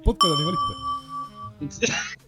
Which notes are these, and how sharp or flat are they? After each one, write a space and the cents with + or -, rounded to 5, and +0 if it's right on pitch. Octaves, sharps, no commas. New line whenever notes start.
D6 -30